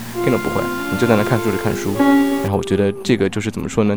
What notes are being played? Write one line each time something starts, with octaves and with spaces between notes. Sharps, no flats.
F4
C#4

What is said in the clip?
，Kindle 不会，你就在那看书就看书。然后我觉得这个就是怎么说呢？